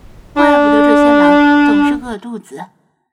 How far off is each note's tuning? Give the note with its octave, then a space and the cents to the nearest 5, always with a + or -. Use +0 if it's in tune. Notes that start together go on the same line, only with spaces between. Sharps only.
D4 -15